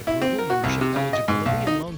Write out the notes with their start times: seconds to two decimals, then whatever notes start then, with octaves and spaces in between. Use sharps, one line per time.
0.07 E4
0.22 C4
0.39 A#4
0.50 F#4
0.64 C2
0.81 C3
0.96 C#3
1.13 D#5
1.28 G#2
1.46 B1
1.67 D#4